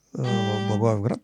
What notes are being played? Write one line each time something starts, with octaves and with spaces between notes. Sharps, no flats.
G3 G4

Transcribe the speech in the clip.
а, в Благоевград.